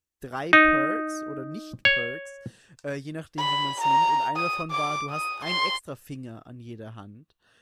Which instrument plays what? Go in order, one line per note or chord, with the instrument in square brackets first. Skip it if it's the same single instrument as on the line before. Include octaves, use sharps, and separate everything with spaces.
[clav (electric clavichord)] D#4
C#5
[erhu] B5
A#5
D#6
D6
D#6
C6